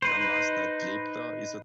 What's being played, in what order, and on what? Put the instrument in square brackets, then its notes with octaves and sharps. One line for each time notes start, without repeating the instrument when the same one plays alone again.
[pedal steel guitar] D#4 B4 C5